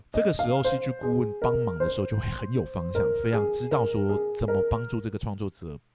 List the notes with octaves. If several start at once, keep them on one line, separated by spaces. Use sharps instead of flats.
D#5
F5
C5
G#4
A#4
C5
A#4
G#4
A#4
G#4
A#4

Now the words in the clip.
这个时候，戏剧顾问帮忙的时候就会很有方向，非常知道说怎么帮助这个创作者。